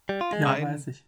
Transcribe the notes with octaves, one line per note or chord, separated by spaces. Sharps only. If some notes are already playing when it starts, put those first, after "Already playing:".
G3
F4
G#3